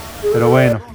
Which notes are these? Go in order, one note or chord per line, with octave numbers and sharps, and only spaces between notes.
G#4
A4
A4
D5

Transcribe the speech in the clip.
Pero bueno.